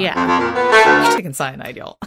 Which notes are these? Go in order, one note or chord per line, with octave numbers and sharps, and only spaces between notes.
F2
F2
A#2
B3
A3
D2
A#4